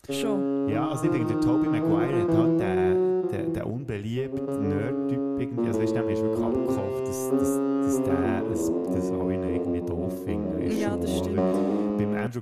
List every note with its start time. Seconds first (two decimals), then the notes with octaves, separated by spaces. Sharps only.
0.09 C#3
0.71 D#3
1.03 F3
1.19 D#3
1.66 D#3
1.82 E3
1.97 F3
2.12 F3
2.28 E3
2.44 E3
2.59 F#3
3.23 F3
3.38 E3
4.16 C3
4.32 C#3
4.47 C#3
4.63 D3
4.79 C#3
5.57 A#2
5.73 A2
6.35 A#2
6.52 C3
6.68 C3
7.30 C#3
7.93 C3
8.09 C#3
8.24 A#2
8.40 A2
8.56 E2
8.71 F2
8.87 F#2
9.49 F2
9.66 F2
9.81 F2
9.97 F#2
10.27 G#2
10.43 F#2
10.54 F#2
10.59 F2
10.75 E2
10.90 F2
11.06 F#2
11.37 F#2
11.53 G2
11.69 G#2